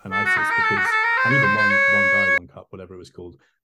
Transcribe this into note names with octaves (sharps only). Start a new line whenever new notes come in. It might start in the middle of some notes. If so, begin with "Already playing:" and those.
A4
F#4
D#4
A#4
A4
F#4
A#4
A4
A#4
C5
C#5
C5
C5
C#5